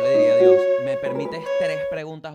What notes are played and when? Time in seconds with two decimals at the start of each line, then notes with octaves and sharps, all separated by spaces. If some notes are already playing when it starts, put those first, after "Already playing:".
Already playing: C#5
0.15 D#4
0.40 F#4
1.06 B4
1.15 A#4
1.25 B4
1.44 C#5